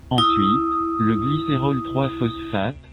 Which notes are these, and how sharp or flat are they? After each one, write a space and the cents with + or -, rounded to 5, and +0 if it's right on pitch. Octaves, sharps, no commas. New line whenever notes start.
E4 +0 D#6 +0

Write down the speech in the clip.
Ensuite, le glycérol 3-phosphate,